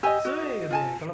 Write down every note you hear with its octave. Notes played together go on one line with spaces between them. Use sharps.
G4 D#5 G#5 E6
F#4
F4 G#5 A5